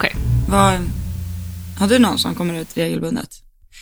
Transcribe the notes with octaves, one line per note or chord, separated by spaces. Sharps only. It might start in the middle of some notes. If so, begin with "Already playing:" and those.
D#1 B1
F2 F#3